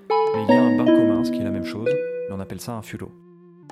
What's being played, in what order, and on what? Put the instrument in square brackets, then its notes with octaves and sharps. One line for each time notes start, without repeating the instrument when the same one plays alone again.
[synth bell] A4 G#5 B5
[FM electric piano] B3 D#4 [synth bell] C#5 A#5 A#6
[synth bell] E4 D#5
B4